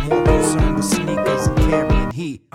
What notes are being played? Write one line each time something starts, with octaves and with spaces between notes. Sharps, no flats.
D#2 F4 A#4
D#3 G3 A#4 D#5
D#2
D#3 G3
G2
F3
G2 C5
D#5
G3 G4 C5
D#2
D#3 G3
D#2 A#4 D#5
D#3 G3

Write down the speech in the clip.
More concerned with sneakers and carrying heat.